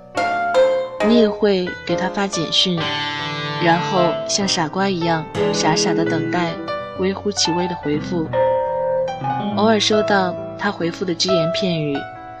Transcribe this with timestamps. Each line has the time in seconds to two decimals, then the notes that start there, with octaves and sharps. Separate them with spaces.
0.17 F5
0.54 C5
1.00 G#3
2.81 D3
5.35 E3 G#3 D4
7.45 A5
7.94 C2 F2
8.33 C5 D5 A#5
9.21 C3 G#5
9.40 G3 G#3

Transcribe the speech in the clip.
你也会给他发简讯，然后像傻瓜一样傻傻的等待微乎其微的回复。偶尔收到他回复的只言片语，